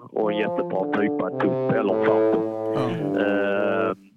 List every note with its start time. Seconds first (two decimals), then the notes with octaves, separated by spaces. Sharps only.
0.22 F3
0.78 D3
1.32 C3
1.88 A2
2.43 A2
2.99 G2
3.55 A2